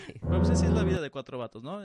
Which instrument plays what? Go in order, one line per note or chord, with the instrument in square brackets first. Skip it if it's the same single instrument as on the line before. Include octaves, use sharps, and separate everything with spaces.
[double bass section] E2 C#3 F3 F#3